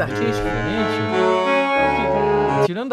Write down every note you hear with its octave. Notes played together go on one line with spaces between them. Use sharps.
G#2
G#2
A3
F#3
C#4
D2
G#3
C#3